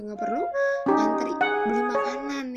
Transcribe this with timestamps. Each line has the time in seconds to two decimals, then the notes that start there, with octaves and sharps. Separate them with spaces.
0.16 F5
0.52 C#5
0.86 C#4 D#4 G4
1.41 G#4 F#5
1.95 C#5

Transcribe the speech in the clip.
nggak perlu ngantri beli makanan